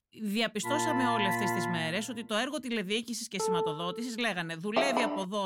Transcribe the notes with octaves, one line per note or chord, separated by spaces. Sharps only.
A#2 F4 A5 B5
A4
D#3 F3 F#3 E5
D4 B5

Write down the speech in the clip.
Διαπιστώσαμε όλε αυτές τις μέρες ότι το έργο τηλεδιοίκησης και σηματοδότησης λέγανε δουλεύει από εδώ